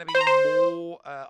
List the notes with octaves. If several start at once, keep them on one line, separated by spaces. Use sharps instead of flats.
B5
C5
A#5
C5